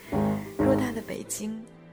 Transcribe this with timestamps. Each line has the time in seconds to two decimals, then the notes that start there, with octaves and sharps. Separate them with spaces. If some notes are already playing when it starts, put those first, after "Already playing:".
0.12 G#1 G#2 D#3 G#3
0.59 G#1 G#2 D#3 G#3